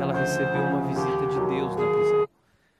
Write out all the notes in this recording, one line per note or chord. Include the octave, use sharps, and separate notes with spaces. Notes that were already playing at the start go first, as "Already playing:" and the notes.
Already playing: D2 C#3 F3
D2 C5
C#3 F3
D#2 G4
D#3 F#3
D#2 G#4